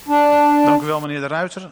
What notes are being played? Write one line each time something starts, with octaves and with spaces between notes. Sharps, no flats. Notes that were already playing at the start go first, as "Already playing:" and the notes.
D4